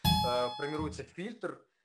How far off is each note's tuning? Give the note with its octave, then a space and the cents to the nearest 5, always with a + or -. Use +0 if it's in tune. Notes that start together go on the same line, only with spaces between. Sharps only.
G#5 +35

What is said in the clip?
формируется фильтр,